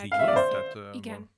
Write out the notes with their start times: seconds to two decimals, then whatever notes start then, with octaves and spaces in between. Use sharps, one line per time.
0.12 F5
0.19 E5
0.28 D5
0.36 C5